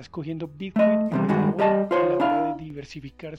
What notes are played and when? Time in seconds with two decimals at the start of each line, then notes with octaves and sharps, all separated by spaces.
0.76 A3 D#5
1.12 E2 C3 G3
1.28 G2 D#3 G#3 F#4
1.59 G3 G4 D#5 A5
1.91 F4 C5 C#5
2.20 D4 E4 F5